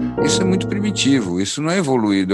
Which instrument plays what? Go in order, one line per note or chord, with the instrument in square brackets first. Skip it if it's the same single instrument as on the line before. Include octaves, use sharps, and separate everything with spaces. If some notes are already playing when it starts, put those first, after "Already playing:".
Already playing: [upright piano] B1
A2 F#3 A#4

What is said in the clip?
isso é muito primitivo, isso não é evoluído.